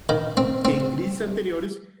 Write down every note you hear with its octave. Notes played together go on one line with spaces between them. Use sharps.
D#3
C4
C4